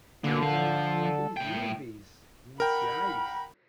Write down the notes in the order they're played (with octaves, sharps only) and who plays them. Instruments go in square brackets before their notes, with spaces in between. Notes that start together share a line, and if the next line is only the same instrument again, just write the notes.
[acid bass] D3 [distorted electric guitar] A#3 F#4
[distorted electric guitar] F3 F5 [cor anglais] A4
[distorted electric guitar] A2 G5
[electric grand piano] A#4 G5 [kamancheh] F#5 B5